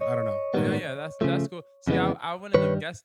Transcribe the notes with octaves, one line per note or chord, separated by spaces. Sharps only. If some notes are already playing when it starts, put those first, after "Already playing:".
Already playing: C#5 D#5
G#2 D#3 G3 B3
C#3 F3 A3
F2 C#3 E3 G#3 B3
G2 D#3 G3 B4 C#5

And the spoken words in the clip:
I don't know. No, Eh, yeah, that's that's cool. See, I I wouldn't have guessed